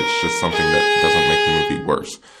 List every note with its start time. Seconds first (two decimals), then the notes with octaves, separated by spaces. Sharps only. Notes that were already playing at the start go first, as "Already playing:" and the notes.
Already playing: A#4
0.52 G#4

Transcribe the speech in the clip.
It's just something that doesn't make the movie worse.